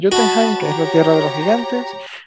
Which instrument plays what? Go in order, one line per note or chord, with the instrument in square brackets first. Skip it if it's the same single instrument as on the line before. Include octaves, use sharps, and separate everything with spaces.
[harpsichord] F#4 [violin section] D#5 A5 B5
[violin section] G4 C#5 A#5